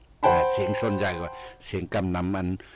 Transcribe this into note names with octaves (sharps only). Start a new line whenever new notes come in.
C5 F#5 G5 A5 B5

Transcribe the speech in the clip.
เสียงส่วนใหญ่กว่าเสียงกำนำอัน